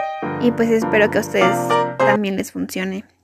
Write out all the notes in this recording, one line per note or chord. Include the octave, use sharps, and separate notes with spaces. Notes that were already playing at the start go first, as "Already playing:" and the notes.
Already playing: D#5 G5
G2 D3 F3 A#3
G2 D3 F3 A#3
C3 F3 A#3 D4 D5 F5
A#4 D5
C3 G#4 C5